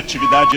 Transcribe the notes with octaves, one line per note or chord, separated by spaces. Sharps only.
C#6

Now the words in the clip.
atividade